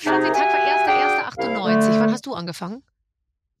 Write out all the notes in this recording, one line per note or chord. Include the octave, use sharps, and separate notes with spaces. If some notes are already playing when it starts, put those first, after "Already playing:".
C3 D#4 G#4
F#4 G4 E5 G#5
D4 F#4 G#4 G5
C2 E4 F5
D3 A3